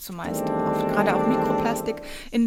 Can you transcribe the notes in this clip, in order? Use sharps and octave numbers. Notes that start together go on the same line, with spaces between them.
E2 D#3 G3 A3 C4 D4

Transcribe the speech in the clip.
zumeist oft. Gerade auch Mikroplastik in